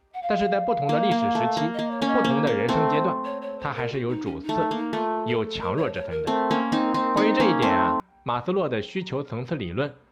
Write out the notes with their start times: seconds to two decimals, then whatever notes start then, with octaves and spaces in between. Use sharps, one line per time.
0.14 F#5
0.22 F5
0.89 A#3
1.11 A#3
1.35 A3
1.57 A#3
1.74 A#3 D#5
1.91 C#5
2.02 A#3 C#4
2.08 D#5
2.24 A#3 C5
2.46 A#3 A#4
2.69 A3 C4 A4
2.92 C5
3.24 C#5
3.41 C#5
3.59 C5
3.75 A#4
3.92 F#4
4.08 D#4
4.25 C#4
4.43 D#4
4.49 A3
4.60 D#4
4.71 A#3
4.76 D#4
4.93 A3 F4
5.27 A4
5.61 A#4
5.77 C#5
5.94 C#5
6.10 A#4
6.27 A3 C4 A#4
6.51 A#3 C#4
6.72 C4 D#4
6.94 C4 D#4
7.17 C4 D#4
7.40 A#3 C#4
7.62 A3 C4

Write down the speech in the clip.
但是在不同的历史时期、不同的人生阶段，它还是有主次、有强弱之分的。关于这一点啊，马斯洛的需求层次理论